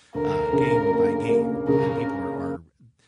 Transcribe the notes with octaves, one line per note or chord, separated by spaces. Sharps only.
D2 A#4
C#3
A#3
A#3
C#3 A#4